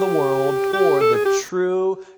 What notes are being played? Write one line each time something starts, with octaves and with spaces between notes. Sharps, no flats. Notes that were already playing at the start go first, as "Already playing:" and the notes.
Already playing: G4
G4
A4
G#4
G4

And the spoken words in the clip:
the world toward the true